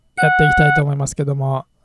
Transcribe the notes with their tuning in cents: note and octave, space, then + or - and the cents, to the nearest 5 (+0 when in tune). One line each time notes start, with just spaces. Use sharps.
F#5 -10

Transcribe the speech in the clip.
やっていきたいと思いますけども、